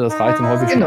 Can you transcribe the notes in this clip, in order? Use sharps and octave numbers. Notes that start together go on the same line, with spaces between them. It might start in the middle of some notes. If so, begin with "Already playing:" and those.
D#4
D#4
E4
F4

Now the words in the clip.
Das reicht dann häufig genau.